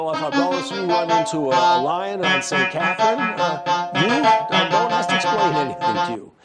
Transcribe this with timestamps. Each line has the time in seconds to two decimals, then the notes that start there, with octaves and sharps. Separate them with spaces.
0.13 D#4
0.32 C#4
0.51 C4
0.70 A#3
0.89 A3
1.09 A3
1.51 F3
2.23 F#3
2.52 F#3
2.80 F#3
2.99 A3
3.18 F#3
3.37 F3
3.66 F3
3.95 F#3
4.09 A#3
4.23 A3
4.52 F#3
4.71 F3
4.89 F3
5.09 F#3
5.24 F3
5.38 F3
5.52 F3
5.81 F3
5.95 F3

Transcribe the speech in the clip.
you run into a, a lion on St. Catherine, uh, you, uh, no one has to explain anything to you.